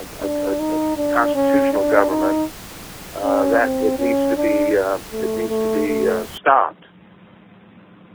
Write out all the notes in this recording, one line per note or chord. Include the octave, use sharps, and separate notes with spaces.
D4
D#4
D4
C#4
D4
D#4
C#4
C4
C#4
D4
A3
A3
A3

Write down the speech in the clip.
a, a, a constitutional government. That it needs to be it needs to be stopped.